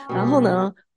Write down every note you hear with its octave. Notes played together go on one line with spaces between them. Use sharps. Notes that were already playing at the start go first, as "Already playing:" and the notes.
Already playing: C#4
B2 G3